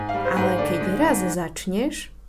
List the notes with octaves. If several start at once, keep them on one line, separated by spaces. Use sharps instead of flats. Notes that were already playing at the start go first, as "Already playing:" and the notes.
Already playing: G#2 G#5
F5
G3
C5
G#2
C5
D3 D5
G#3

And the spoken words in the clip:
ale keď raz začneš,